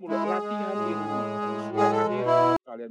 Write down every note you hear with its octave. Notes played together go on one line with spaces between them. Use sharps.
G#3 E4
G#4
G#3
A2
G#3
A2
G#3 G#4
A4
B2
E4